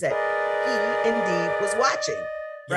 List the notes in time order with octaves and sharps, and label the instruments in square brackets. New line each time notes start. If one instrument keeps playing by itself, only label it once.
[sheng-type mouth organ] G#4 A#4 B4 [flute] D5 [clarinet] D#5